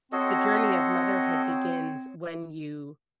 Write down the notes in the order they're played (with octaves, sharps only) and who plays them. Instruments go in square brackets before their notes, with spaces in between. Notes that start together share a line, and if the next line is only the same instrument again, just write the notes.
[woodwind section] C4 C#5 [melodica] F#4 A4 D#5